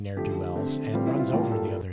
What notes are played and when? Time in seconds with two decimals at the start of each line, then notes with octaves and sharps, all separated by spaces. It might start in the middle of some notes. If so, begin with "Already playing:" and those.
0.17 D3 F3 A3 G4
0.56 D3 A3 C4
0.93 E3 G3 C4 F4
1.07 E4
1.19 F4
1.32 A2 G3 A#3 F4
1.51 A4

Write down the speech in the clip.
ne'er do wells and runs over the other